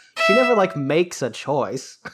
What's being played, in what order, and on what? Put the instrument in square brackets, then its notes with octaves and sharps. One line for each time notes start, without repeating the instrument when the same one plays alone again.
[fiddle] E5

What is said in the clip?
She never like makes a choice.